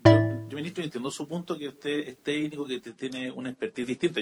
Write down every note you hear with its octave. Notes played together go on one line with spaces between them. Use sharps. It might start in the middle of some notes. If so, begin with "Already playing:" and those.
A2 E4 D5 E5 A6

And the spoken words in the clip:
Yo, yo ministro, entiendo su punto que usted es técnico, que tiene una expertise distinta.